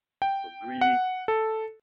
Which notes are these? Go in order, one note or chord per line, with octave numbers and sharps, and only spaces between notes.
G5
F#5
A4